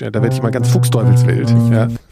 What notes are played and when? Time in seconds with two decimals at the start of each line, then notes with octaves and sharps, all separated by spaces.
0.17 C3
0.59 B2
1.02 B2
1.43 A#2